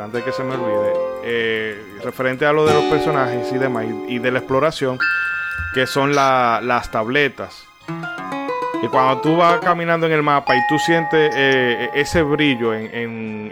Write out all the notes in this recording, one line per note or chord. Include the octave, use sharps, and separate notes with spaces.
C5 D#5 F#5
F3 A3 C4
G4
D4 F#4 G#4
F6 G6 A6 E7
E3
F5
F#2
C#4
B4
B4
E4
A4
A4
E4
A#4
F#3
G#5 A#6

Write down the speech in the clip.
antes de que se me olvide, eh, referente a lo de los personajes y demás, y, de la exploración, que son las tabletas. Que cuando tú vas caminando en el mapa y tú sientes eh, ese brillo en,